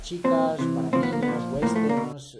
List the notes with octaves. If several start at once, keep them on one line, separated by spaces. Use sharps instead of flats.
A#2 F3 C4
C3 E3
A2 F3 C4
B3
A#3
B3
A#2 F3
A2 F3 A#3
A3
A#3
B2